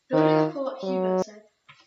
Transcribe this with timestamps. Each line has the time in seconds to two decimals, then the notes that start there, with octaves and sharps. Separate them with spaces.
0.13 D#3
0.84 F#3